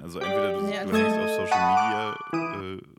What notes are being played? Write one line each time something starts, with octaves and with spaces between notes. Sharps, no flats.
G4 D5
A3 A4 D#5 G#6 D#7
F#5 A5 B5 C#6 D#6
D6 F#6
E3 D#6 D7